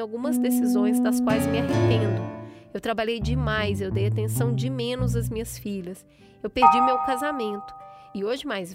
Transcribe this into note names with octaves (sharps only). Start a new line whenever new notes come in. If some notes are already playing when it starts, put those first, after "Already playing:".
B3
F2 C#3 C#4
F2 A2 D4 F4
D2
G2
A2
C3
B1
G5 A#5 D#6